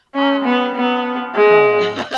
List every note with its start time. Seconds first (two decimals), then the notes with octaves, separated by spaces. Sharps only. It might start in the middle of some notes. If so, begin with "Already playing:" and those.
0.15 C#4
0.45 B3
0.76 B3
1.35 G#3